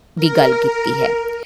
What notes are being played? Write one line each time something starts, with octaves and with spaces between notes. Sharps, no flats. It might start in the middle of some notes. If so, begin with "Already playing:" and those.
A#4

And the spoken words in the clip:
ਦੀ ਗੱਲ ਕੀਤੀ ਹੈ।